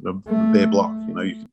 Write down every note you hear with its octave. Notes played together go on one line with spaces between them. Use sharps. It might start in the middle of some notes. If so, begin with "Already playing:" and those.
A3